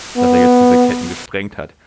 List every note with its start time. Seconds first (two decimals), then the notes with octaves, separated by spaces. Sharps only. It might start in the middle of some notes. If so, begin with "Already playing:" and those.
0.18 B3